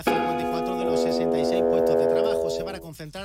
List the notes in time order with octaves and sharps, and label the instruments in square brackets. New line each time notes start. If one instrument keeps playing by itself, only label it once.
[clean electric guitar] B3 F4 G#4
[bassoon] E2